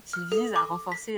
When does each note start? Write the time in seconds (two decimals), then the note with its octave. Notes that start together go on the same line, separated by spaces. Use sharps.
0.13 F6
0.32 A4
0.56 D6
0.92 B6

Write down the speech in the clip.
qui vise à renforcer